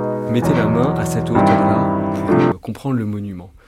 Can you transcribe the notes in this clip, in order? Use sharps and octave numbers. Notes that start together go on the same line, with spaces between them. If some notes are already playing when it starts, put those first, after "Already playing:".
Already playing: B2 G#3 B3 D#4
E2 B2 F#3
G2 D#3 G3 C4 E4
C3 F3 A3 D4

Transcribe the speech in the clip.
mettez la main à cette hauteur-là pour euh, comprendre le monument.